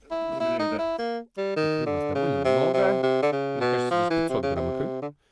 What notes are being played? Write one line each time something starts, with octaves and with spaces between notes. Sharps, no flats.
E4
E4
D#4
E4
A#3
G3
D#3
D3
C#3
C3
C3
C3
D3
C#3
B2
F3
E3
C3
C#3
C3
D3